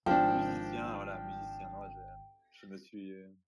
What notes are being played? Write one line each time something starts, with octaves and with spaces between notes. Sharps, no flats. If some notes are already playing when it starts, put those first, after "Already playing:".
D1 G#1 F3 D4 G5